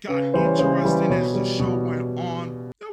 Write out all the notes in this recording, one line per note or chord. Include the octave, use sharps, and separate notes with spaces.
C#3 B4
E3 G3 C5
C#5
C#3 C5
E3 G3
B2 C#5
G3
B2